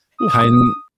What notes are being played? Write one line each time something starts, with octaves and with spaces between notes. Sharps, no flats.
D#6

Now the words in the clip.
Uh, Kein,